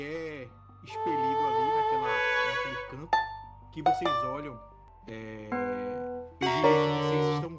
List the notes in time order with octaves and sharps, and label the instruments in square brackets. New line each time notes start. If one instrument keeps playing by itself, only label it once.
[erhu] A4
[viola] B4 C#5
[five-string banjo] A5
F#5
D5
[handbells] B3 B4
[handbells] F#4 A#5 [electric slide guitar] E5 F#5
[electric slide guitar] D3 [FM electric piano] F#4 A#4 C#5 [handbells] D5 B6